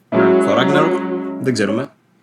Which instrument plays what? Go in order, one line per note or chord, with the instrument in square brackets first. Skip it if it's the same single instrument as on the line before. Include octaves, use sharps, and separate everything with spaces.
[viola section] F#3 [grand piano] G#3 C#4 E4
[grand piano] C#5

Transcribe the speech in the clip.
Ναι. Στο Ragnarok δεν ξέρουμε.